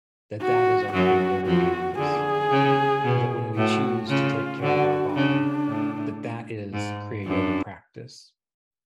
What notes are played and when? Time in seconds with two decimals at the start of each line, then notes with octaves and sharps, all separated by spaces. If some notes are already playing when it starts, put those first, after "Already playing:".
0.41 F#4
0.94 F#2 F#3 F#4
1.47 F2 F3 F#4
1.99 D3 G#4
2.52 C#3
3.04 B2
3.57 A2 F#4
4.09 C#3 F4
4.63 D3 F#4
5.15 C#3 D4
5.68 A2
6.73 G#2
7.27 F#2 D4